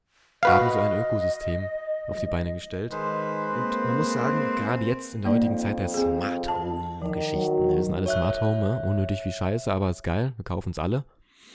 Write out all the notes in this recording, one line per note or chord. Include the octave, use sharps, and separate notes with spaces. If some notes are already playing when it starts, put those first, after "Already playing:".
F#4 B4 D#5 F5
D#3 G#3 B4 C5
A#3 C4
F2 A#3 D#4 D5
C4 G#4
A5
D#3 F3
F#3
C#5 E5 F#6